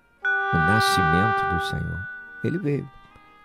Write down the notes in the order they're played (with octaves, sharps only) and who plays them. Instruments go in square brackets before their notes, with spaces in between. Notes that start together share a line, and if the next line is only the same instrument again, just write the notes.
[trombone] G4 [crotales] F#6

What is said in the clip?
o nascimento do Senhor. Ele veio.